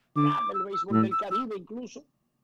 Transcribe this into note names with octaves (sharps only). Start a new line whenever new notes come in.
D3 D6
E6
E6
A2 E6
E6
E6